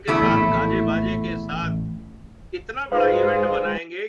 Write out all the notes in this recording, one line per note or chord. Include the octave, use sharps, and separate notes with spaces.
E2 A3 E4
A#1 A2
A1
G#2 G#3 F4 B4 C5 F5